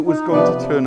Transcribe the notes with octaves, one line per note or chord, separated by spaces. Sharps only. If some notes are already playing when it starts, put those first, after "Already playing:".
D#4
C3 F3 B3 D4 B4 D5
C3